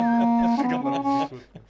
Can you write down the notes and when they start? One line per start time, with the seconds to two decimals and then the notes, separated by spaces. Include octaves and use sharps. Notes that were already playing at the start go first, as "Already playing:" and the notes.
Already playing: A#3
0.58 C#4
0.63 B3
0.83 C#4
1.03 C#4